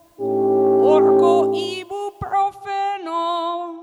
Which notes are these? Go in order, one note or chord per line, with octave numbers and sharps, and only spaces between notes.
A2 C#4 D#4 G4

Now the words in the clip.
Horko ibuprofeno,